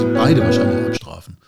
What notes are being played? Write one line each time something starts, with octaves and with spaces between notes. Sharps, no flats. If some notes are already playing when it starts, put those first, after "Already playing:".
Already playing: A2 F#3 B3
A2 C#4
A2 C#4
B3
C#4
A2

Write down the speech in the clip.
sie beide wahrscheinlich abstrafen.